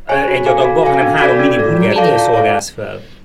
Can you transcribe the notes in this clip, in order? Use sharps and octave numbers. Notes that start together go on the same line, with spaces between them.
G#4 C#5 G#5
F#4
A4 F5 G#5
F#4
A4 F5 G#5
D4
F#4 A4 D5
D4
F#4 A4 D5
F4
A4 D5 F5 A5
F4
A4 D5 F5 A5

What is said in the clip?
egy adagba, hanem három mini burgert mini. szolgálsz fel.